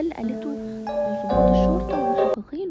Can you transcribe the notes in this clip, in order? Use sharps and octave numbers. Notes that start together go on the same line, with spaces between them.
A3
D5 G#5
A1 F#3 B3 C5 D5 F#5
G4 C#5 G5
G4 G#4 C5 C#5 D#5